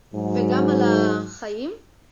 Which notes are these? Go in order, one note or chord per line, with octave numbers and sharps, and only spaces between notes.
G#2 F#3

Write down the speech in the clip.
וגם על החיים,